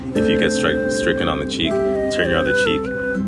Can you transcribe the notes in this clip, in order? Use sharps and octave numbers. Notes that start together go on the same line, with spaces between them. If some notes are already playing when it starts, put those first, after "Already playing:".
C5
E5
D#5
C5
B4
A4
B4